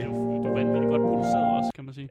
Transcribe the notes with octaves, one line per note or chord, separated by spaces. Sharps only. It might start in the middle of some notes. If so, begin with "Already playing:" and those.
Already playing: A#1 A#2 G3
A#1 A#2 G3 C5
A#4
A#1 A#2 F3 F5
F5
G5